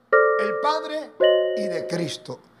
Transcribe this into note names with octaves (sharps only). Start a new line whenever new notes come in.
A4 C5 D5 D6 F6 A#6
F#4 C5 C#5 D#5 A#6 F#7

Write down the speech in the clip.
el Padre y de Cristo.